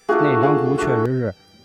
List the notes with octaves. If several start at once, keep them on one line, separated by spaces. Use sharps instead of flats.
A3 D4 F4 F#4 G#4
F4 G#4
A3 D4 F#4